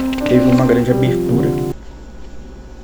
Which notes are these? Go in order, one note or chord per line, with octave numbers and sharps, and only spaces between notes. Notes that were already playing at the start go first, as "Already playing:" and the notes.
Already playing: C4
D4
C4
C4
C4
G3
F3
C3
D3